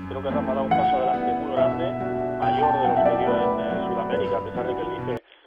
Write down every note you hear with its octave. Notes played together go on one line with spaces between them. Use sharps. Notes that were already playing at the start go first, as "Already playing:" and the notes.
Already playing: F#2
E3 A3 C4
E3 F#5
G3 B3 E4
B2 E5
G3 D4 F#4
B2 G5
G5
A5
F#3 C4 E4 F#5
E5
D5
A2 B4
F#3 C4 F#4
G2 B4
E3 G3 D4 F#4
B2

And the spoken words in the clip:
Creo que Rafa ha dado un paso adelante muy grande, mayor de los que dio en eh, Sudamérica, a pesar de que él dice